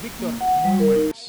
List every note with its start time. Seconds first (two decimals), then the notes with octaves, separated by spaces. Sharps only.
0.19 A#3
0.41 F#5
0.64 G3
0.80 A#4
0.96 D#4